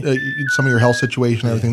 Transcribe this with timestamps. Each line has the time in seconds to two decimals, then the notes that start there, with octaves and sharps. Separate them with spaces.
0.15 A6
0.46 F#6
0.77 G#6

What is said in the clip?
uh, some of your health situation and everything?